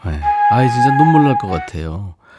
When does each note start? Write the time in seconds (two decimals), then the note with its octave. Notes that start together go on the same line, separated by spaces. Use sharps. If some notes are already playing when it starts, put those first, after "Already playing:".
0.22 G#5
1.49 F#5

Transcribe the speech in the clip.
예. 아이 진짜 눈물 날 것 같아요.